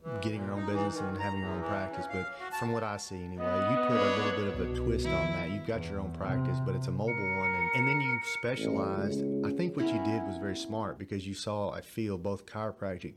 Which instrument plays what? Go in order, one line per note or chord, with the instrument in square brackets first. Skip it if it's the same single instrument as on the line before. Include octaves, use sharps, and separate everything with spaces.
[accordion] E3
A#2
D#4
E3
D#3
A#5
E2
E3
C#4
F5
F#4
A5
[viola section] B3 [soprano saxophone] D#5
[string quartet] D4 B4 C#5
[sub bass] C2 [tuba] B2
[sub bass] D#3 [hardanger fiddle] E4
[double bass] E2
C3
[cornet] A#4 [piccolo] C#7
[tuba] A1
C#2
[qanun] B3 C#4 E4 A#4